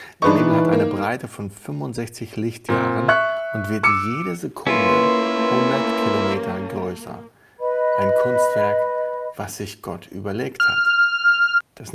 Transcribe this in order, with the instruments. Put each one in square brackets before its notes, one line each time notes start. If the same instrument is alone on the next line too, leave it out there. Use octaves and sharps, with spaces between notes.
[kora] G#2 D#4 [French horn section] E3 [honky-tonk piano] D4 B4 C#6
[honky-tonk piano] A#3
[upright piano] A#2 C4
E5 C#6 F#6
D6 E6 C#7
[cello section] A#3 [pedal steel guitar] C#4 F4 [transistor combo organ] E4 [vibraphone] B4 C6
[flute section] B4 D#5 B5
[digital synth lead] F6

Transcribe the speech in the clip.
Der Nebel hat eine Breite von 65 Lichtjahren und wird jede Sekunde 100 Kilometer größer. Ein Kunstwerk, was sich Gott überlegt hat. Das